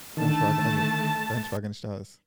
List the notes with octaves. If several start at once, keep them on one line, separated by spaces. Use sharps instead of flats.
D3 D#3 A3 A5